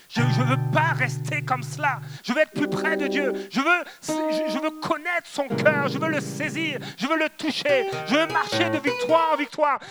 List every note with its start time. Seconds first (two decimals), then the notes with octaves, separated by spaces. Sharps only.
0.15 B2 D3 G5 A5 G6 A6
2.55 G3 C4 D#4 F#4 G4
4.09 D#4
5.50 A#2 C#3 E3 G3 G#3 A#3
7.69 G4
7.92 D#3
8.30 G#4
8.52 A2
8.87 B4
9.09 A#4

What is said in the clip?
Je ne veux pas rester comme cela. Je veux être plus près de Dieu. Je veux, je veux connaître son cœur. Je veux le saisir. Je veux le toucher. Je veux marcher de victoire en victoire.